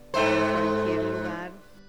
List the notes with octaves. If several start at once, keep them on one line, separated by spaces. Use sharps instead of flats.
G#2 A3 C5